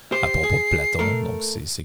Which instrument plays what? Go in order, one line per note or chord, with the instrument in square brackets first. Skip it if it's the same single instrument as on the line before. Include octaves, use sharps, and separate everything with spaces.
[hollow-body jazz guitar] G4 C5 [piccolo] C7
[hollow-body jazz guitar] G#4
A3 A4 A#4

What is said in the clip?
à propos de Platon. Donc, c'est